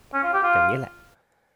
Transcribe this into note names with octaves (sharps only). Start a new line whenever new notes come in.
C#4
F4
G4
F4